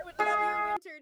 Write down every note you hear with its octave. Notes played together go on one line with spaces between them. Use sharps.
G#3 G#4